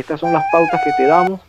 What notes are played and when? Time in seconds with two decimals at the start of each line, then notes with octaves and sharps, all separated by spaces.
0.23 G5
0.49 G#5
0.69 F5
0.75 F#5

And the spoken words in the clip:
estas son las pautas que te damos